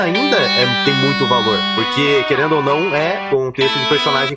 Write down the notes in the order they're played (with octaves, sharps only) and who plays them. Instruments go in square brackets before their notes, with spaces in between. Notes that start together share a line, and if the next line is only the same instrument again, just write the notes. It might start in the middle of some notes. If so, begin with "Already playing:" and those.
Already playing: [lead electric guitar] G3
[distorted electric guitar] G4
F#4
G4
F#4
[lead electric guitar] B3
D#4
G3
F#3
G3
[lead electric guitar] A3 [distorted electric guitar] E4
[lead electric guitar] B3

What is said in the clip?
ainda é, tem muito valor. Porque, querendo ou não, é contexto de personagem